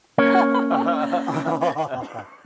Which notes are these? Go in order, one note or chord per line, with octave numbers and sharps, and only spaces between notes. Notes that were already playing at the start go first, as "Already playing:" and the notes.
A#3 C#4 A#4 C#5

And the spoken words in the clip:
哈哈哈哈